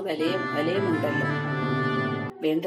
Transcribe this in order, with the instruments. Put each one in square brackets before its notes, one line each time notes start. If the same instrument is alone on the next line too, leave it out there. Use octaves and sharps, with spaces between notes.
[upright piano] B2 [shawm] E4
[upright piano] C3 [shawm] D4
[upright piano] B2
B2
[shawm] D4
[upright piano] A2 [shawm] E4
[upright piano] B2
[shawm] F4
[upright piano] C3
[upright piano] D3 [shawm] A4
[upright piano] D3 [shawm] E4
[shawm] D4
[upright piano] C3 [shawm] D4
[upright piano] B2
C3
A2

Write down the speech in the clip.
വലയം വലയമുണ്ടല്ലോ. വേണ്ട